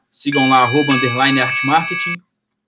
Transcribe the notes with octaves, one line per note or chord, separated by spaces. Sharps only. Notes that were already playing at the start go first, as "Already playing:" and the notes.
G#6 D7 F#7
D6 G#6 C#7 E7
D6 G#6 C#7 E7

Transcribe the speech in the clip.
Sigam lá, arroba, underline, Arte Marketing.